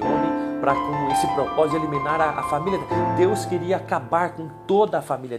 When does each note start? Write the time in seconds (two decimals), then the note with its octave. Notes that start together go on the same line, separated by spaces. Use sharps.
0.02 D3 A3 C4 E4 A5
0.70 C6
0.75 B5
0.93 A5
1.10 G5
1.29 B5
1.47 D6
1.71 C6
1.95 C6
2.09 C6
2.20 D6
2.43 C6
2.68 B5
2.91 A2 F3 C4 E4 A5
3.28 G5